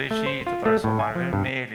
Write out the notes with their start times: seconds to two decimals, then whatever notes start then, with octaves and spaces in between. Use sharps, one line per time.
0.11 A3
0.26 C5
0.47 F4
0.66 A3
0.84 A2
0.99 G#5
1.15 F3
1.33 G2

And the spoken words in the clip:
Egito, atravessou o Mar Vermelho